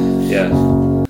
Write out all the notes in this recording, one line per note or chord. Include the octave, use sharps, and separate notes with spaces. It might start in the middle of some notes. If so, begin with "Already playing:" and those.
Already playing: F#1 F#2 C#3 A#3 F#4
F#1 F#2 C#3 A#3 F#4